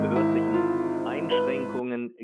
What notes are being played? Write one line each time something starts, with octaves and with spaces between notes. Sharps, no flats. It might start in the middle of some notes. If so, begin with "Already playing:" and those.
Already playing: G#1 G#2 D#3 D#4
E4
F4
B4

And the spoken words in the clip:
behördlichen Einschränkungen